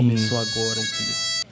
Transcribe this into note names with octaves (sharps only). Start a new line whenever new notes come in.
C#5
E5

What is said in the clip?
começou agora, entendeu?